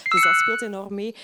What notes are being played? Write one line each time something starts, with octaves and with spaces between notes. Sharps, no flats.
C7
E6
C#7
F#6